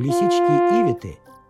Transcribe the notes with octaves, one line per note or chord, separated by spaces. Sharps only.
F4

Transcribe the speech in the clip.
лисички Ивиты